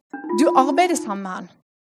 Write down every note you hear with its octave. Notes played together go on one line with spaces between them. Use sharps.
D4
D#4
F4
F4
D#4
D#4
D#4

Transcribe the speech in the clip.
du arbeider sammen med han.